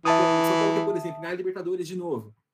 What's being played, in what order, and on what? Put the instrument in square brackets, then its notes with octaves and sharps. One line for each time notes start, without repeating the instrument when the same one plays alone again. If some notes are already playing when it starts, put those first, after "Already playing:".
[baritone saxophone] E3 [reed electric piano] E5 A5 D#6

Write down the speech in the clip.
O São Paulo quer, por exemplo, ganhar Libertadores de novo.